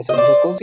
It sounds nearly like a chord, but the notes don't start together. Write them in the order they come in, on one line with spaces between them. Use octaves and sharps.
D#5 C5 D5